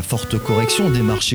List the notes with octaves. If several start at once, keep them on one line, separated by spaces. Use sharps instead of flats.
B3
A4
F#4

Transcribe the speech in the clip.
forte correction des marchés